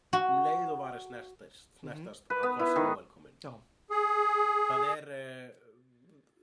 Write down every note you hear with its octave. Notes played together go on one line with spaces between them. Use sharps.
F#4
B4
B3
E4
D#3
G#4